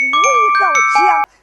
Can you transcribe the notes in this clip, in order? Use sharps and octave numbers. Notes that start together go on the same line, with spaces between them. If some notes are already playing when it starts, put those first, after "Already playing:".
Already playing: C#7
D6
D7
D6
G6
E6 C#7
G#5